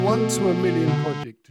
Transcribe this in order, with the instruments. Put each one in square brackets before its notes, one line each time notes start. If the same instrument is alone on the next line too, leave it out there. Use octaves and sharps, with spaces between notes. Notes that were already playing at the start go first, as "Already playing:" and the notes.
Already playing: [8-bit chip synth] B2
[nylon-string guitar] A3
[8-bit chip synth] D3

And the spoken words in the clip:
One to a Million project